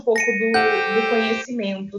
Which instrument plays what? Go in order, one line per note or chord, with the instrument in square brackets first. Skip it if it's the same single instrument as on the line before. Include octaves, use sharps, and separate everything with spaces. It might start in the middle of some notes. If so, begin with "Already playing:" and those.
[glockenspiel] A#6 C#7 D#7
[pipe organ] G4 C5 G5 [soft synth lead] A4 [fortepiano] F#5 [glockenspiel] G6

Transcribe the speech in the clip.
pouco do, do conhecimento